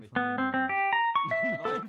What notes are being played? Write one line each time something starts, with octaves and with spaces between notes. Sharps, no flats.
B3
C4
C4
G4
A#5
C#6
E5
A4